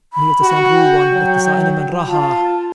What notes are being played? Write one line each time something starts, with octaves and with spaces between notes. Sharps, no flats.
B5
F#4
G5
F#3
F4 A5